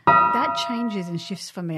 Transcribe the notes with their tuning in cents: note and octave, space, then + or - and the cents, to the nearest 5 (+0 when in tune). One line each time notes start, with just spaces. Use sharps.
F5 -40 B5 -40 D#6 +10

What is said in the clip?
that changes and shifts for me.